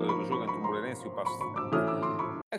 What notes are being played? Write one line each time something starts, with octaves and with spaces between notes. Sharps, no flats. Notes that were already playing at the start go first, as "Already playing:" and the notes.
Already playing: F3 A#3 D#4
B5 C#6
B5 C#6
B5 C#6
A#5 C6
B5 C#6
B5 C#6
D6 E6
E3 A3 C#4 E4 D#6 F6
D6 E6
C6 D6
B5 C#6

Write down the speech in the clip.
uh, do jogo entre o Moreirense e o Passo de Ferreira? A